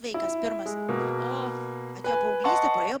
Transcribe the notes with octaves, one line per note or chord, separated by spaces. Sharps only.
E4
G#3
B2 A#3
B4 G#5
D#5 F#5 A5 C6 C#6